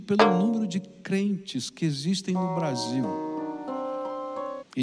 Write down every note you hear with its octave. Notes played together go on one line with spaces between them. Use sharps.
D3 F#3 A#3
F#3
D#4
D#3
D4
C4
C6
C#5